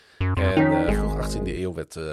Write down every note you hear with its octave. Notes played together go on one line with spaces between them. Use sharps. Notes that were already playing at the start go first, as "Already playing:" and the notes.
F#2
F2 C6
D#3 C#4 D#4 B6
G#1 G#3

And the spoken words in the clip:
En uh, vroeg 18e eeuw werd